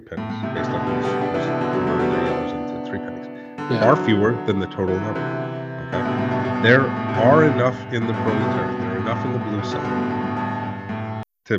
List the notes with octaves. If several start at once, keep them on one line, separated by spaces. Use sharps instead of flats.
A2
A2
A2 C3
B2 D3
B2 D3
G3 B3
G3 B3
B3 D4
C3 E3
B2 D3
B2 D3
D3 F#3
F#3 A3
G3 B3
C4 E4
B3 D4
D3
E3
D3 F#3
E3
D3
C3 E3
B2 D3
A2 C3
A2 C3
G2 B2
G2 B2
G2
A2
G2
A2
C3
G2 B2
A2 C3
G2
A2
G2 B2
A2 C3
G2 B2
G2 B2
A2
A2
G2
G2
A2
G2 B2
B2 D3
G2 B2
A2
G2
A2
G2
G2
A2